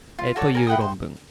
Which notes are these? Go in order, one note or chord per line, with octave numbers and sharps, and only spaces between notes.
F4
F#4 A4 C#5 D5
A#4 G#5
E4 F#5 G5 D#6
C5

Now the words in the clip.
えという論文